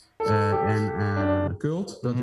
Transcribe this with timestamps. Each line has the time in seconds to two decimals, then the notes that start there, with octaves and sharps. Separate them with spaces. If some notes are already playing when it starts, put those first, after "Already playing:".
0.20 A4
0.52 G4
1.16 D4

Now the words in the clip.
eh, en eh, cult, dat Mhm.